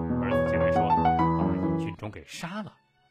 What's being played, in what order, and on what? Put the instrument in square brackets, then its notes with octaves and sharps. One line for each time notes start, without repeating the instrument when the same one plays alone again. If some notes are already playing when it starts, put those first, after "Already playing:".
Already playing: [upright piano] E2
B2
E2 C#5
C#5
E2
C#5
E2 F#5
A5
E2
F#5
E3 B5
F#2
E3